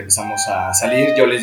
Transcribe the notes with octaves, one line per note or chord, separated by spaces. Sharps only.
G5
D#5